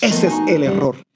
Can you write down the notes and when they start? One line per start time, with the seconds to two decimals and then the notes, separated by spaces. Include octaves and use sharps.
0.10 D#3 F3 A3 B3 D#5
0.27 D#4 F#4 G#5
0.51 B4
0.66 G3 F#5